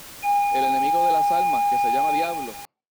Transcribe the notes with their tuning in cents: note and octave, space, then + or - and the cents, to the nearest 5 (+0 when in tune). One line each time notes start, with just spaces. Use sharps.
G#5 -35